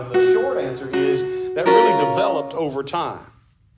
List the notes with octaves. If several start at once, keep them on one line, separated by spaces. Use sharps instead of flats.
F#4
F#4
C#4 F4 F#4 A#4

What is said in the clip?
And the short answer is that really developed over time.